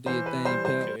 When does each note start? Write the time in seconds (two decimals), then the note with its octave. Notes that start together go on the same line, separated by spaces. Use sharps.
0.06 E3 C5
0.26 B4
0.45 G3 C5
0.65 C5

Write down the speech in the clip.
Do your thing, pimp. Okay.